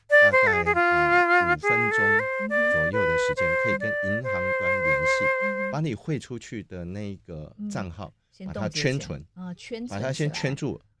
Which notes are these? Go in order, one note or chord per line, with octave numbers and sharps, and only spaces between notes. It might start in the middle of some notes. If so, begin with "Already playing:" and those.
D5
C5
A4
G#4
G#4
F4
G#4
A4
C5
D5
B4
C5
D5
C5